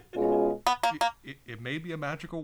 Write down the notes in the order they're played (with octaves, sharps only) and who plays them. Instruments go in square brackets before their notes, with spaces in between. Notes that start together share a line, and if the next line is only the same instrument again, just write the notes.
[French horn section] B2 G#3 C#4 F4 G#4
[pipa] B3
A#3
A#3